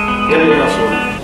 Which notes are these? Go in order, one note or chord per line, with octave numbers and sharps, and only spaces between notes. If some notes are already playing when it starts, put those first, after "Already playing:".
Already playing: G#3 A4
B3
F3
D4
G#3
B3